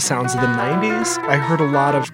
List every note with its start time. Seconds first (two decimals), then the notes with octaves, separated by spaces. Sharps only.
0.24 F#4
0.37 B3
0.59 G3
0.72 E4
0.90 F4
1.02 E4
1.23 A4
1.42 A#5
1.60 C#5
1.73 D4
1.89 A4